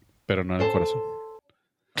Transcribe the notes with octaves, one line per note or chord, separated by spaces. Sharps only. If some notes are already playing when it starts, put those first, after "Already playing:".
A4 C5 A5